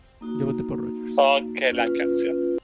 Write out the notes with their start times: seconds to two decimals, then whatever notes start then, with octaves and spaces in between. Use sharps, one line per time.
0.21 A#3 D#4 F#4
1.71 C#4 F4 B4